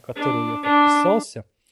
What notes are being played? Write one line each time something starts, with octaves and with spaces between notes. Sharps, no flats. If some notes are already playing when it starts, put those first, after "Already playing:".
D4
D4